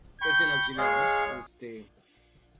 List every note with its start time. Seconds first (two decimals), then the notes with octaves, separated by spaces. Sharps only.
0.21 G5 B5 C#6 G6
0.78 G#3 G#4 C#5 F5